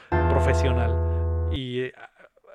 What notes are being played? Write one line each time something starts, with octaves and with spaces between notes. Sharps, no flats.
E2 F4 A5 G6